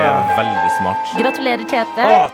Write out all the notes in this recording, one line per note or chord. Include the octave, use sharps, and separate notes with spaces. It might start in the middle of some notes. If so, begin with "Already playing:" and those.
A4 C#5 D5 G#5
C5 E5 G5
C5 C#5 A5 A#5
D#4 E4 C5 A5
A#5
A4 E5 F#5 G5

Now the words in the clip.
er veldig smart. Gratulerer, Tete. Å,